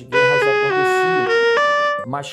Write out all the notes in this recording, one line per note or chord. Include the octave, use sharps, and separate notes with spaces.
B4
G#4
F#4
A#4
D5